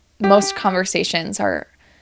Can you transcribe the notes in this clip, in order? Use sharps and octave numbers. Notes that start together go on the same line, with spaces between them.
G4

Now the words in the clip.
most conversations are